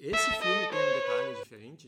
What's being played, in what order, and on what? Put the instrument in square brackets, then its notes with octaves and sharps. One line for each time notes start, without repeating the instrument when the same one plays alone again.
[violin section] A4 [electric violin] E5
[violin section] A4 [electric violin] D#5
[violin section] C5 [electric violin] C#5
[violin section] B4